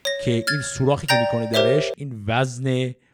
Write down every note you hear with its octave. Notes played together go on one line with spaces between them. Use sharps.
C#5 A#6
F6 G#6 A6
D5 G5 A#5 G6 A#6 F7
G4 A#4 C5 C#5 E5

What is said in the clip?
که این سوراخی که می‌کنه درش این وزن